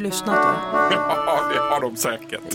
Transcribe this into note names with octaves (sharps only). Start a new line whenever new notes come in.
F#3
A3 D4 F#4
F#3
A3 D4 F#4
D4
A4 D5
D4
A4 D5